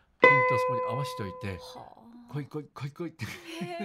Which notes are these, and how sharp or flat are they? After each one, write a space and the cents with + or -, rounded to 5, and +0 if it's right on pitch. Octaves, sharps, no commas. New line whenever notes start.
B4 +40